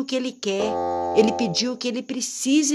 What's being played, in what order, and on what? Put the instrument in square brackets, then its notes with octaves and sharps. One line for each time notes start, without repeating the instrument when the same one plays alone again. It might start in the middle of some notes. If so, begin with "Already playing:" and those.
[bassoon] F2